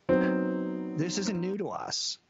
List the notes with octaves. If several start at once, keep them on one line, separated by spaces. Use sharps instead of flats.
F#3 B3 C4 D#4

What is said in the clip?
This isn't new to us.